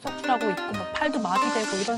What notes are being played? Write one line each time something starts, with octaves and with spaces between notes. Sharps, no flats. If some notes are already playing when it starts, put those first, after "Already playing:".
D#4
D4
D4
F4
D#4
C4
D4
D4